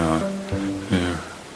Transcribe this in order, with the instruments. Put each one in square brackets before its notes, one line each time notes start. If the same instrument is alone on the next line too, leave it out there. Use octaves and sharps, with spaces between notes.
[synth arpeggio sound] G3
G2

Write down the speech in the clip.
Uh, you know,